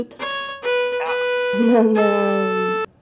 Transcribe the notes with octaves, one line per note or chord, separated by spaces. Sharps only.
C#5
B4
B4
A4